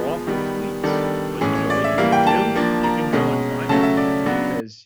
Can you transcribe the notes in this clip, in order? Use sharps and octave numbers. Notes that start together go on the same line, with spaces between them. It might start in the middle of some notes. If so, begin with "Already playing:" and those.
Already playing: F3 G#3 B3 G#4
D#3 G3 B3
D#3 G3 B3 D4 A4
A2 E3 G#3 C#4 G#4
C#5
D5
E5
E3 G3 A#3 F5
G5
A5
F3 A#3 D4
A#5
B2 G#3 C#4
C#3 F#3 A3 C#4 A5
E5
D5
C#3 F#3 B3 D4